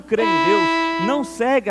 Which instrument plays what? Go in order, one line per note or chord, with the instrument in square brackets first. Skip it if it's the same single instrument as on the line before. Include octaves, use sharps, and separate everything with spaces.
[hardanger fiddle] E4